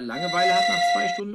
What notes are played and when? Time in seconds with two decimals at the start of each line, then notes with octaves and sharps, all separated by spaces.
0.15 F5 B6